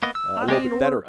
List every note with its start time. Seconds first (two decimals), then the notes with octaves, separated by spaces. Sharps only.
0.03 A#3 B3 D#5
0.15 E6
0.48 G#3 G4 D5 D#5
0.61 C4